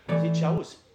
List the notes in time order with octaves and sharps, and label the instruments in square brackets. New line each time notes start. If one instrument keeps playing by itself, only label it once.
[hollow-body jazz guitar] A2 E3 A3 D5